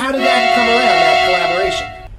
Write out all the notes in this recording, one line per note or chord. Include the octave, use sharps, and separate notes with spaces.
F#4 E5 F5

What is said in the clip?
How did that come around? That collaboration?